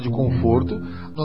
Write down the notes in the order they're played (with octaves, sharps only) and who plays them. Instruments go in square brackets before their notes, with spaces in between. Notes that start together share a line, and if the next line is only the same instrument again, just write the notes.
[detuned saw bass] A#2
C3
F2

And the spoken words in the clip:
de conforto, no